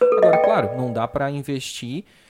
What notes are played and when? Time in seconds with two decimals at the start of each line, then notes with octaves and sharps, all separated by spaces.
0.01 B4
0.12 A4
0.23 D#5
0.33 G5
0.44 D5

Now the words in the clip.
Agora, claro, não dá para investir